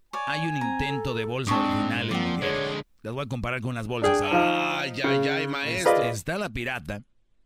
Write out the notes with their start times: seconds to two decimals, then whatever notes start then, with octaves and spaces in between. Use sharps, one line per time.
0.13 C#5 D5 G#5
0.61 C4 A#5
0.87 A4
1.47 G#2 C4 D4 A5 C#6 D#6
2.11 F3 A#3 C4 D5 F#5
2.41 D3 G#3 G#4 C#5
4.02 D4 G#4 G5
4.31 F3 D#4 F4
5.04 C#3
5.85 F4 G#4 B4 D5 D#5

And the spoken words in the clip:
Hay un intento de bolsa original en mujeres. Las voy a comparar con las bolsas ahora. Ay, ay, ay, maestro. Es- está la pirata